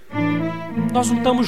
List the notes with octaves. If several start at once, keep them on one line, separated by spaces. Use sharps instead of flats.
A2 E3 D4
E4
A2 E3 A#3
A#3